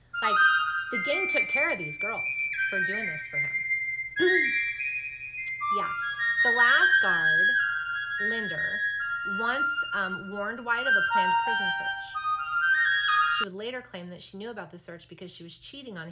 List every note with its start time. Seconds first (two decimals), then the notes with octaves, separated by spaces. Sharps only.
0.14 F6
0.24 D#6
0.36 G6
0.47 F6
0.94 C7
1.11 D7
1.29 D7
1.46 D7
1.99 D7
2.25 D#7
2.34 D7
2.53 G#6
2.57 G6
2.81 A#6
2.93 D7
3.04 C7
4.16 G#6
4.26 A#6
4.35 C7
4.44 D7
4.79 D#7
5.37 C7
5.61 D6
5.84 F6
6.02 G#6
6.19 A#6
6.36 A#6
6.54 A#6
6.67 G#6
6.80 G6
6.93 G#6
7.24 G#6
7.54 G6
7.59 F6
7.95 G#6
8.18 A#6
8.41 G#6
8.56 A#6
8.64 G#6
8.99 F6
10.74 F6
10.86 G6
10.97 F6
11.10 A#5
11.45 G5
12.15 D#6
12.38 F6
12.61 G6
12.74 A#6
12.85 G#6
13.08 D#6
13.20 F6